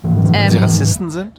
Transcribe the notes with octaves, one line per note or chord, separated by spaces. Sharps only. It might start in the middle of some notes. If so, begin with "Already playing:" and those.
G#2 E3
F#3
E3
F#3
E3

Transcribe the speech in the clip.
Weil sie Ähm, Rassisten sind?